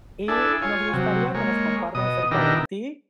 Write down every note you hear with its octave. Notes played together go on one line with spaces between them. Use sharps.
D4 E4 G#4 A4
F4 C#5 G#5
C3 F#3
G#3 A#3 C#5
B2 D#5 D#6
B2 D#3 D4 E4 G4 A#4